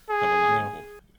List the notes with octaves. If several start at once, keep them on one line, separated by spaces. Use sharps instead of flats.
G#4